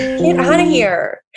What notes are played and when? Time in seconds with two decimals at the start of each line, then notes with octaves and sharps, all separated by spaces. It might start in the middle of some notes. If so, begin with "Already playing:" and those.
Already playing: C4
0.19 F3
0.49 D#4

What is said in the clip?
Get out of here.